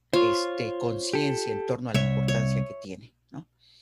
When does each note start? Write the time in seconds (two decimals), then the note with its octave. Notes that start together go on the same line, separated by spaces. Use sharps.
0.13 F4 C5 C#5
1.13 G4 A4
1.94 C2 C#5 E5
2.28 C#5